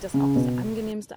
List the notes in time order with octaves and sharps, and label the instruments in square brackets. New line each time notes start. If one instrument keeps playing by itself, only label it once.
[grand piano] C#3
B2